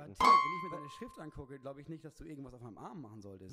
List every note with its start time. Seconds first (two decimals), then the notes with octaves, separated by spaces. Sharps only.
0.20 C6 C#6